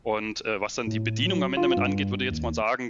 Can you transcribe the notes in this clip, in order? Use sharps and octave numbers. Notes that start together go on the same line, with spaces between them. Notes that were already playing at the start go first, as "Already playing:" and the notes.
A2
F#3
F4
G2
D#2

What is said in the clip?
Und äh, was dann die Bedienung am Ende mit angeht, würde ich jetzt mal sagen,